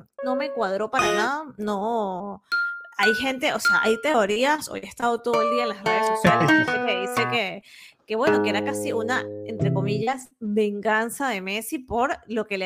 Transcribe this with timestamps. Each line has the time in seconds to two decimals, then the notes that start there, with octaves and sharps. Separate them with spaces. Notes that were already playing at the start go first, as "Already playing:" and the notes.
0.18 C#5
0.99 G#3 F4 D#5 D#6 F#6
2.52 F6
3.03 F#6
3.65 F6
5.33 D5
5.86 A3
6.27 A#2
6.48 D#4
6.68 B3
7.17 B2
8.27 G#2
9.60 C3 E3 E5